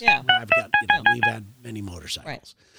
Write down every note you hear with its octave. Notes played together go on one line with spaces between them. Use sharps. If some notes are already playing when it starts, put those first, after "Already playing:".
G#5
F#5
E5
G#5
G#5
G#5
G#5